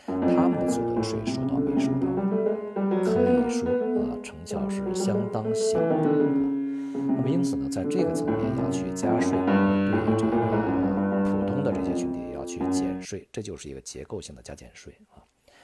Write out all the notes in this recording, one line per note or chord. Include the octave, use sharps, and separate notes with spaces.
F#2
F2
F2
F2
A#2
A2
C3
C#3
D3
C#3
C3
C#3
F#3
G3
A3
G#3
G3
F#3
A3
B3
B3
A#3
B3
A3
G#3
G#3
G3
F#3
G3
G#3
A3
A3
E3
D#3
D3
C#3
C#3
C3
C#3
D3
E3
D3
A2
C3
F#2
F2
F#2
F#2
G2
A2
A2
A2
A#2
A2
G#2
F#2
G2
G2
G2
G2
F#2
F2
F#2